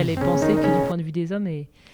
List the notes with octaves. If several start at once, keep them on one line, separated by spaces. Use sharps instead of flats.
C4
C#3 C#4
D#3 D#4
D#4
C#3 C#4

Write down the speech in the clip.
elle est pensée que du point de vue des hommes, et